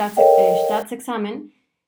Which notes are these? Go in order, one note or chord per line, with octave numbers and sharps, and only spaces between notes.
A4 A#4 C#5 D#5 F5 G5